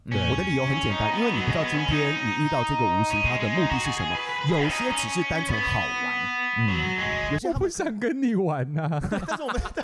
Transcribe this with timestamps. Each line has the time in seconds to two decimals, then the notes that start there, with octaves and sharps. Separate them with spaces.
0.12 C#4
0.71 C#4
0.91 D#4
1.11 B3
1.31 F#3
1.41 B3
1.46 G#3
1.61 B3
1.76 C#4
1.91 D#4
3.10 C#4
3.25 G#3
3.40 G#3
3.55 D#4
3.70 F#4
3.84 G#4
4.00 G#4
4.14 B4
4.29 B4
4.41 B4
4.49 G#4
4.64 C#4
4.69 D#4
4.89 C#4
5.49 B3
6.68 F#3
6.98 G#3